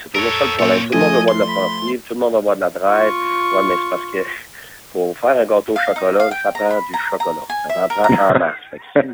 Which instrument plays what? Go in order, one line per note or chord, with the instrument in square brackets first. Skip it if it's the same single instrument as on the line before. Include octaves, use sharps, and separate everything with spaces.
[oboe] A4 [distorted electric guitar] A#4 C#5
[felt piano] A#2 [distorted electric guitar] C4 C#5
[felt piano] F3 A3 [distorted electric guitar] D#5 [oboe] G#5
[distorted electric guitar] C6
[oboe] B5
[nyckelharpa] F4 C#6
[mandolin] F5
D#4
F5
G5
A#5
B5
A#5
A#5
G#5
E5
A#4
A#5